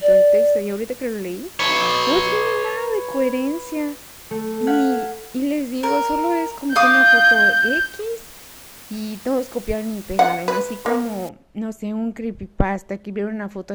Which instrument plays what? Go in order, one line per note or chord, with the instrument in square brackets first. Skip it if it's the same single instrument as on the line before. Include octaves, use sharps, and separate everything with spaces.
[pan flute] D5
[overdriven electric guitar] B4 C#5
[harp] A3
F5 F#5 G#6 B6
[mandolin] A#4
[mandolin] F5 D6 D#6 [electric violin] G6
[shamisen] F#5
B4
A#3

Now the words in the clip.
todo el texto. Y ahorita que lo leí, no tiene nada de coherencia. Y, y les digo, solo es como una foto X y todos copiaron y pegaron, así como, no sé, un creepypasta que vieron una foto